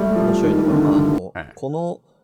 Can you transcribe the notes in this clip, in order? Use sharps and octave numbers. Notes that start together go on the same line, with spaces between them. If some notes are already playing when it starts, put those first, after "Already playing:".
Already playing: G3 A3
F3
D#3
D#3
D3